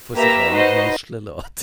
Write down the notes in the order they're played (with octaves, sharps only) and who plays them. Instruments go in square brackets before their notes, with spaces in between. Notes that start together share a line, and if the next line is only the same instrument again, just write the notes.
[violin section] A#3 G4 B4 E5 A#5 E6
D#4 F#4 B4 C5 D#5